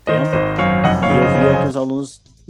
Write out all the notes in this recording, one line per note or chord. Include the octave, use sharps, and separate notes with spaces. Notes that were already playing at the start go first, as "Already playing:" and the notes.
D#3 C5 D#5
G#1 C5 D#5
F#2 C#5 F5
F1 D#5 F#5
C#5 F5
C#3
C5 D#5
C#3
C5 D#5
G#5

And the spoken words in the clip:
tempo, e eu via que os alunos